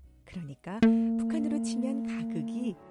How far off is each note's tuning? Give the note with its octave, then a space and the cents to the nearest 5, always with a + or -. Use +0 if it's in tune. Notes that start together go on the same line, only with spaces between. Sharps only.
A#3 -40